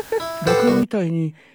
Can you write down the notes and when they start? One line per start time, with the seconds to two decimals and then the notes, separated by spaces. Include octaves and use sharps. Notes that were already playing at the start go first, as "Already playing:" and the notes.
0.20 E4
0.47 G4 A4 B4 C5 F#5 A5
0.68 C2 F#4